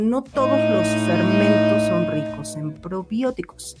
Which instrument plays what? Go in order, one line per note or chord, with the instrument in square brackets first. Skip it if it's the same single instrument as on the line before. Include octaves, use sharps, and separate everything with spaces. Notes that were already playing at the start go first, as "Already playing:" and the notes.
[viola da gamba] A2 D#4 D#5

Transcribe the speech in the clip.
no todos los fermentos son ricos en probióticos.